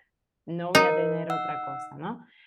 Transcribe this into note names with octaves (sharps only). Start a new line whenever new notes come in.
D#4 A#4
F#5 E6